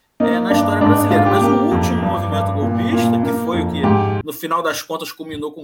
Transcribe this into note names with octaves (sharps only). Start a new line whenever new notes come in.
A#3 D#4
G2 D4
G#2 D4
D#4
G#2 F4
G4
A#3 G4
F2
G2
G2
A#2
A#2
A#3
F2
G#2 G4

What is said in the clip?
é, na história brasileira. Mas o último movimento golpista, que foi o que, no final das contas, culminou com